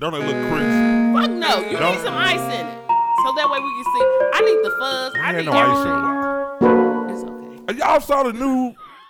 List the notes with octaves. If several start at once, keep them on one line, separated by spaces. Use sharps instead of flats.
B2 G#3
A#3
G#3 A3
E3
C3 A#3
A#5
C6
C#6
D#7
B5
C5
D5
A4
F6
G7
A#6
C#4
A#3 D4 F#4 A4 B4 C5